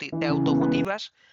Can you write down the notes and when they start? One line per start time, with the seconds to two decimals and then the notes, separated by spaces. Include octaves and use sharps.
0.12 E3
0.29 C#3
0.46 B3
0.61 B3